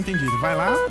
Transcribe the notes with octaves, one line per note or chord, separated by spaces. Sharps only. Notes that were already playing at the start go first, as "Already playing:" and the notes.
G#6
C#6
C#5
B4